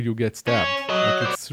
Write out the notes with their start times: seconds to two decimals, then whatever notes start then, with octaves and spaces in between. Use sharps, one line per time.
0.48 C#4 C#5
0.90 F#3 D#5
1.21 C5 D5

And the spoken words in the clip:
you get stabbed. Like it's